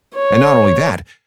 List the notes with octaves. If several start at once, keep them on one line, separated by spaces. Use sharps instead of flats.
C#5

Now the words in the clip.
And not only that,